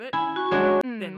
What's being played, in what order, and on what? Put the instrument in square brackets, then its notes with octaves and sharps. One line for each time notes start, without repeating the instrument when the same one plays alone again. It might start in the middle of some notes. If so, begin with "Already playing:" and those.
[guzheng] E4 [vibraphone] G#5
[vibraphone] F#4 C#6
[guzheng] F#3 G#3 D4